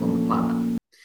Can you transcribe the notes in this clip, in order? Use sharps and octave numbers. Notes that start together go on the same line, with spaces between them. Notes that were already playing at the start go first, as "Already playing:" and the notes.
Already playing: A#2 F3 A3 C#4